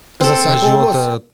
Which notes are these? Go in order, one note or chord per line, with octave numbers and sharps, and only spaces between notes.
C4 A4